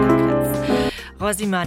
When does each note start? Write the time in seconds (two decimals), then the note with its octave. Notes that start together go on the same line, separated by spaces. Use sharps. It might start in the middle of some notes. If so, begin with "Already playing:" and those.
Already playing: C3 G#3 C4
0.09 E4
0.29 D4
0.48 D4
0.68 C3 G#3 B3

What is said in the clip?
tak rec. Rozima